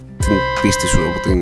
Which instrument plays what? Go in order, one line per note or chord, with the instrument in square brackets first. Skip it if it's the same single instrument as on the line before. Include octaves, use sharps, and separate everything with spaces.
[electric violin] C5 B5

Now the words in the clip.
την πίστη σου από την